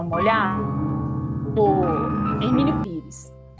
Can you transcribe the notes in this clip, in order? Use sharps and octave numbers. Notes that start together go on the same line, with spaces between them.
E1 D6
C#6
D6
E1
C#3
D#2
E1
E1
C#3
D#2
D#6
E1 D6
E1 D#6
E6
C#3 D#6
D#2 D6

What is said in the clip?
uma olhada, o Hermínio Pires.